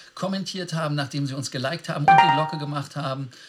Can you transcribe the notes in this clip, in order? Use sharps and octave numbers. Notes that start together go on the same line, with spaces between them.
G5
A#5
A#5